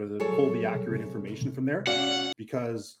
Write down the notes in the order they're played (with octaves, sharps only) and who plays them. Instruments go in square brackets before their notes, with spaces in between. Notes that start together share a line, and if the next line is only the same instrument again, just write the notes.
[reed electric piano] F#3 G3 [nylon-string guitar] G#4 A4 C#5
[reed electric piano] C3
[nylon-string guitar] C#4 [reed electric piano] F#4 D5 F5 [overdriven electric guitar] F#5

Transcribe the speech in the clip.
of the pull the accurate information from there because